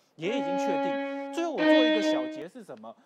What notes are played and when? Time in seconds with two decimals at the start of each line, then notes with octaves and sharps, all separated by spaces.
0.24 C#4
1.58 D#4